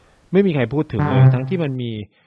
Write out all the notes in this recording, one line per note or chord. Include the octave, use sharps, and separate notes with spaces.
D3
C3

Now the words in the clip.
ไม่มีใครพูดถึงเลย ทั้งที่มันมี